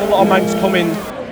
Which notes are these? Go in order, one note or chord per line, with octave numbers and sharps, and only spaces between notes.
F3 G#3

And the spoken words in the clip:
a lot of Mancs coming